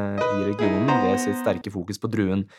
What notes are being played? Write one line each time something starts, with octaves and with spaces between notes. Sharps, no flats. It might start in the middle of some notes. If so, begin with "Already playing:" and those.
B4 D#5
D#4 E4 G#4
B3 C5 A#5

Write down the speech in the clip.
i regionen ved sitt sterke fokus på druen